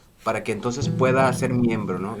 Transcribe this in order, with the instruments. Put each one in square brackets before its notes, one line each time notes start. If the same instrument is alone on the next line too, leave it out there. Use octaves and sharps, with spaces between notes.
[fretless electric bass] A#2 D#3 E3 G3